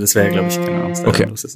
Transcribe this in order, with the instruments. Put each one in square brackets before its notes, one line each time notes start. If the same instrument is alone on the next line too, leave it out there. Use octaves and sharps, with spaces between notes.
[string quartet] F3